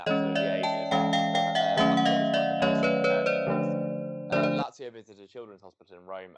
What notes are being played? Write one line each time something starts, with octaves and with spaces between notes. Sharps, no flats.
E3 G#3 C#4 C#5 D#5
D5 E5
G5 A5
E3 G#3 C#4 F5 G5
F5 G5
F5 G5
E5 F#5
D#3 F#3 A3 C#4 E5 F#5
F#5
D#5 F5
D5 E5
D#3 F#3 A3 C#4 C#5 D#5
B4 C#5
B4 C#5
C5 D5
D3 F3 A3 D4
D3 F3 A3 D4 C5 D5
C5